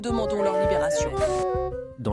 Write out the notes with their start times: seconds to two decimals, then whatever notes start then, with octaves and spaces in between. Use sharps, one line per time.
0.08 G4
0.18 C5
0.23 G#4 C#5
0.38 A4 D5
0.52 D5
0.96 A#4
1.12 G4
1.21 D#5
1.26 F#4 D5
1.41 C#5
1.49 B4
1.56 C5
1.71 B4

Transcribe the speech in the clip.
demandons leur libération. Dans